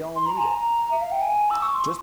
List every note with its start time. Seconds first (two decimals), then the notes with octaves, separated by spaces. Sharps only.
0.16 C6
0.26 A#5
0.37 G#5
0.48 A#5
0.91 E5
1.02 F5
1.12 G5
1.22 G#5
1.50 E6
1.62 C#6
1.74 C6